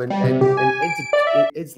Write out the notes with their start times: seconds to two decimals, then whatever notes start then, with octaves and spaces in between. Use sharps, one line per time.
0.10 G3
0.24 C3
0.41 G4
0.57 G#5
0.82 D7
1.13 D5
1.27 E5